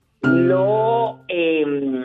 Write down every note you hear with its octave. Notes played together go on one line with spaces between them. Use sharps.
C3 F6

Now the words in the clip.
lo, eh,